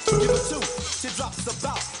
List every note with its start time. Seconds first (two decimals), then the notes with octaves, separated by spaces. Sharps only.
0.08 A4
0.12 G#1 G#4
0.29 B4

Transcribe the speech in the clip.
give a two. She drops about